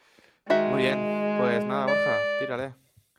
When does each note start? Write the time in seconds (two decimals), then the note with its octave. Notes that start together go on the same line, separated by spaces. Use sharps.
0.50 D#3 G#3 F#4 E5
1.88 D5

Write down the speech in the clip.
Muy bien. Pues nada, Borja, tírale.